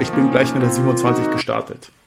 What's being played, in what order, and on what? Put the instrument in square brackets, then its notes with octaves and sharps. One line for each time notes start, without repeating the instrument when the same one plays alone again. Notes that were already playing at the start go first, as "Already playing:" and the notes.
Already playing: [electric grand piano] D#3 F3
[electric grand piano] A#3 [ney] C#4
[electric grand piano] C4 [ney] F4
[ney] D#4 [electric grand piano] F#4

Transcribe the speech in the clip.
Ich bin gleich mit der 27 gestartet.